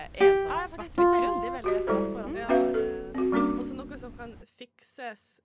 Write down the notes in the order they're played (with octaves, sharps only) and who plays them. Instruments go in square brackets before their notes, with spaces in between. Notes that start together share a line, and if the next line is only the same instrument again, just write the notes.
[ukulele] G4
[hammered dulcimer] F4
[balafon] F#4 G4 D#5
G3 G#3 E4 A4 C5
B3 C#4 F#4 B4 E5 F5
A4
C4 F#4
G3 A#3 C#4 D4 A#4 D6